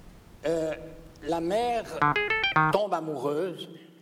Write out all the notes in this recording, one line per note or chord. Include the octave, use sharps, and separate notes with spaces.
D3
G#4
A4
G5
D#3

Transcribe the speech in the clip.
Euh, la mère tombe amoureuse